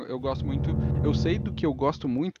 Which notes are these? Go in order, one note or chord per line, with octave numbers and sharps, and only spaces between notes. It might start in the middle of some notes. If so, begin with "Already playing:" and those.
F1 D2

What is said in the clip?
eu gosto muito. Eu sei do que eu gosto muito,